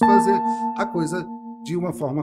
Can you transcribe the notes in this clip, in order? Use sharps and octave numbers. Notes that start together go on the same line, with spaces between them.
A#3 A5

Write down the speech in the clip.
fazer a coisa de uma forma